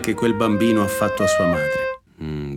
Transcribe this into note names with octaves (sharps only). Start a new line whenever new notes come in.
A#4
C5
D#5
C5